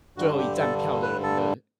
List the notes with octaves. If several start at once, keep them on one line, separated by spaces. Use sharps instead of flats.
G2 D3 G3 F#4
G4
A4
B4
A4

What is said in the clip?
最后一站票的人的